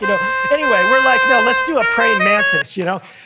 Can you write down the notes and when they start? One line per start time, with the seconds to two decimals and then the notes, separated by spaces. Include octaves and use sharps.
0.03 C5
0.62 C5
1.81 A#4
2.00 C5
2.20 D#5
2.39 C#5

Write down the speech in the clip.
You know, anyway, we're like, no, let's do a praying mantis, you know?